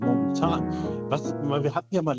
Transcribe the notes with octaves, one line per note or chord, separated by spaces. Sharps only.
C#3 F#3 C#4
E2 D#3 F#3
A#2 G#3 D#4 A#4
A#2 A#3 E4 B4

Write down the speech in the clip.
momentan? Was, weil wir hatten ja mal